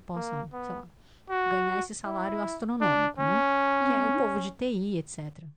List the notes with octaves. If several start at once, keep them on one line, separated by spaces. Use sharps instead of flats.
A#3
B3
F#4
E4
D4
C#4